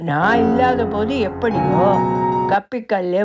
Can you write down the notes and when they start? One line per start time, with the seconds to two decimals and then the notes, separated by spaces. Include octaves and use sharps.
0.21 F#1 F2 C#3 F#5
1.51 C#2 B2 F#3 G#5
1.72 A#5
1.93 A#5
2.15 A#5
2.32 A#5